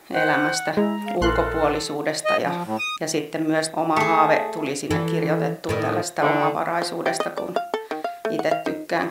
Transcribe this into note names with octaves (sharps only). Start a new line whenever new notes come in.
C5 F#5
G#3 E4 A#5
F5
A#1 A4 A#4 C6 F#6
D#5
F3
A2
D#6
A3 G#4
E3 A4
A2 D#3
D3
F3
G4
D#5
D5
F5
A4
D#3
F5
A3
F#5
F5
D#4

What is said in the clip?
elämästä, ulkopuolisuudesta ja, ja sitten myös oma haave tuli sinne kirjoitettua tällaista omavaraisuudesta, kun itse tykkään